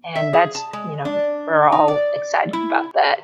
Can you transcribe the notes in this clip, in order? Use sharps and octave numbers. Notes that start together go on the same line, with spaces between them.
E5
G#4
A5
G#3
D4
D#4
D5
E4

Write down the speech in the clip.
and that's you know we're all excited about that.